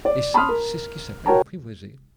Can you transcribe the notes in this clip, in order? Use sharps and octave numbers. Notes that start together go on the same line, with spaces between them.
D5
A5 B5 C6 D#6 F6
A#4
F#4 A#4 C#5 G5 A5 A#5